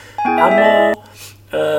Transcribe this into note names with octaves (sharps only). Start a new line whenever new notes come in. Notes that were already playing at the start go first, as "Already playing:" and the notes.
G#5
B3 E4 G#4 G5
E5
E5
D5
D#5
E4 G#4